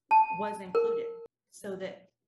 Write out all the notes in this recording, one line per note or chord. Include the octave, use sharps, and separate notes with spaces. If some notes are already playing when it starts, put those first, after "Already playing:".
A5
A#4